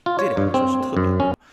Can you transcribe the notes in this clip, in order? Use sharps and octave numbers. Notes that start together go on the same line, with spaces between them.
F4
C#5
G2
C4
F#2
C#4